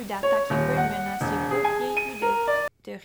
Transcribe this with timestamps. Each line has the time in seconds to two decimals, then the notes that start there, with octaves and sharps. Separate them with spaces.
0.23 C#5
0.50 D#1
0.77 F#5
1.21 E1
1.51 G#4
1.64 G#5
1.97 D#7
2.22 A#4
2.48 D5